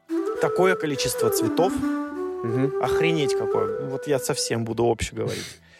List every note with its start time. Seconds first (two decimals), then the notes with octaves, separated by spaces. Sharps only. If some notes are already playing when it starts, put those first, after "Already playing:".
0.10 E4
0.18 G4
0.27 A4
0.36 B4
0.43 A4
0.95 B4
1.12 B4
1.20 A4
1.29 G4
1.38 E4
1.46 D4
1.57 C4
1.70 D4
1.80 D4
2.15 F#4
2.49 G4
2.83 G4
3.17 G4
3.52 A4
3.69 B4